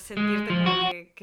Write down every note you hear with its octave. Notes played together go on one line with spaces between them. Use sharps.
G#3
F3
F#4